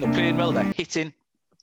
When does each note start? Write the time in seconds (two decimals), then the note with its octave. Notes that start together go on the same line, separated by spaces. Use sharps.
0.04 C3 A#3 D4
0.51 G3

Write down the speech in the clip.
They're playing well. They're hitting.